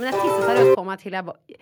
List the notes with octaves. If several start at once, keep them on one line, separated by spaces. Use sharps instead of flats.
A2 G3 G4
A4
A#4
C3 G3 C5